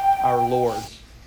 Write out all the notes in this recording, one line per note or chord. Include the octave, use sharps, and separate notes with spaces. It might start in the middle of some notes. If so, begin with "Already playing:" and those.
Already playing: G5